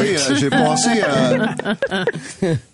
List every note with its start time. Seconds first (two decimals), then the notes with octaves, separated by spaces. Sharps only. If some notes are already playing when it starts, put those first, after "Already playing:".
0.52 D#3 G#3 B3 G5
0.61 F#5
0.70 G5
1.15 D#3 G#3 B3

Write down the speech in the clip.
euh, j'ai passé euh,